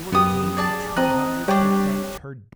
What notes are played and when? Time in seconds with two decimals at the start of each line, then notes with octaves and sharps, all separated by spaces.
0.12 F#2 B3 G4 D#6
0.57 G#4 D5 A5
0.97 C4 D#5 A#5 F#6
1.48 G3 D4 G4 C#5 G5